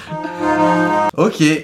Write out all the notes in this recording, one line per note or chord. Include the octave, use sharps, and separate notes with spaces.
F3 D#4
G#2
D#4 F4
F3 D#4
G#2
D#4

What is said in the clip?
ok,